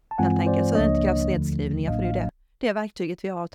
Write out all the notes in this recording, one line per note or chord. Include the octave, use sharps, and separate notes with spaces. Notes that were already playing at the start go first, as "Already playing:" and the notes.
A5
G2 E3 G#3 C4 F4 F#5 G#5
C5 D5
C#2 C#3 F3 A#3 D4 C#5 D#5
D#2 D3 F3 A3
A1 A2 F#3 A#3 D4 D#5 F5
F5